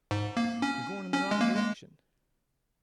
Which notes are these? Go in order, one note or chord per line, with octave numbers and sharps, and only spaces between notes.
G#2
A#3
C#4
C#4
G#3
A#3
G#3